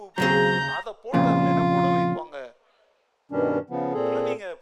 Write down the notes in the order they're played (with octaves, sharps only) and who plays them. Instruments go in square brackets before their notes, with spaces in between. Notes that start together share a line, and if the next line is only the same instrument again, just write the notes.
[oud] D#2 C#3 G#4 [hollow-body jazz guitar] F#3 C4 [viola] A#5 [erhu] G6
[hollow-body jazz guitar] F2 A#2 C#3 [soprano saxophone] F4
[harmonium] G2 B2 D#3 G3 C#4 D4
C#3 F3 B3
A#2 C4 G#4 A4